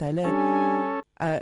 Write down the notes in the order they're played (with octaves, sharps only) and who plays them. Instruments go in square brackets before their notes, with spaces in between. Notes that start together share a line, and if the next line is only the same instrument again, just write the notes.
[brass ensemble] G3 G#5 [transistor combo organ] C#4 A4 [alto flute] D4